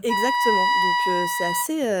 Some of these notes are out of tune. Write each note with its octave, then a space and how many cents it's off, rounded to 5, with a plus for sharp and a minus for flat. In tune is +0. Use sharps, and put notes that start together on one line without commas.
B5 -25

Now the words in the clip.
Exactement. Donc euh, c'est assez